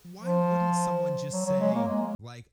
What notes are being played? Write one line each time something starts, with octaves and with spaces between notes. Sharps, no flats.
F3
F#3
F#3
G#3
A#3
G#3